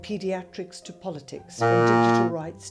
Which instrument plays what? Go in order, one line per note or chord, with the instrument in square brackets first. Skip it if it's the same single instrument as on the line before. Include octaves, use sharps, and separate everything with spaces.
[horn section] A#2